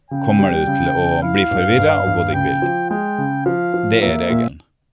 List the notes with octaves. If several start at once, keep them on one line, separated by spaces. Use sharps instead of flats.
C#3 G5
G3
C#3
C#3
E4 F5
G2
G2
G2
C#3 G5
F3
G#3 G5
C#3
F3 F5
F3
A#3 E5
A#2